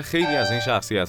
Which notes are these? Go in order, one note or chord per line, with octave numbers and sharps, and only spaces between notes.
D5 F#5 G5 A5